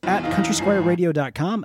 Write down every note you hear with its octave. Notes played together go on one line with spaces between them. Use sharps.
B1 E2
F#1 E3 D#4 D#5 F5
G#1 F3 G#5 C7